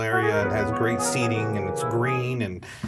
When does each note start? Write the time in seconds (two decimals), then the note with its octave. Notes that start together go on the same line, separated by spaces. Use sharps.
0.12 F#4
0.22 G#4
0.31 A#4
0.40 C#2 C#3 E3 B3 B4
0.56 B4
0.71 C#5
0.96 G#4
1.03 A#4
1.19 G#4
1.34 D#2 C#3 E3 A#3 F#4
1.80 E4
2.05 G#4